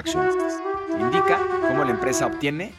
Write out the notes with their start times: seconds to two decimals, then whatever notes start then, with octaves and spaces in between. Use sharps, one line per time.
0.04 E4
0.13 F#4
0.38 E4
0.62 G4
0.87 E4
0.99 F#4
1.11 G4
1.24 G4
1.36 F#4
1.49 F#4
1.61 E4
1.73 G4
1.86 F#4
1.98 F#4
2.11 E4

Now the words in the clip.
accionistas. Indica cómo la empresa obtiene